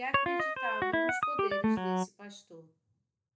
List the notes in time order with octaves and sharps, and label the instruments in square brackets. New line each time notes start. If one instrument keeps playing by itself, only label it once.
[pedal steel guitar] C#5
F4
D#5
C5
F#4
E4
F#5
D#6
G4
D5
A3
F#3